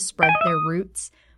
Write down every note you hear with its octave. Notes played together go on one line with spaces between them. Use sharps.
G5
G#5
D#5
E5
D#6